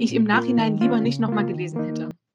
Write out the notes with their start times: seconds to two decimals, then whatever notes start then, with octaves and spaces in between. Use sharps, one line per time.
0.10 A#2
0.33 A#3 F4
0.58 D#3
0.81 C#4 F4
1.05 C#3
1.28 A#3 F4
1.52 D#3
1.76 A#3 D#4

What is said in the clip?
ich im Nachhinein lieber nicht nochmal gelesen hätte.